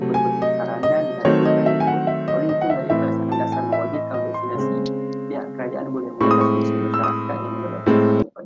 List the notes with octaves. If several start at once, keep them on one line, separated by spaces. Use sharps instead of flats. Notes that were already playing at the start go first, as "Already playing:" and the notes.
Already playing: C3 F#3 A3
G#5
D#5
D#5
D#3 F#3 A3 C4 C#5
D#5
E5
G#5
F#5
E5
D#5
D#5
F#5
E5
A2 E3 C4 E5
A5
G#5
E5
D#5
D#5
C6
C#3 G#3 C4
A2 G#3 C4 C#6
D#6
C#6
E6
D#6
A2 G#3 C4